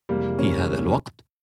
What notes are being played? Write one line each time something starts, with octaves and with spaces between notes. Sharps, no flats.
F2 C3 E3 G3 G#3 A#3
A#3 C#4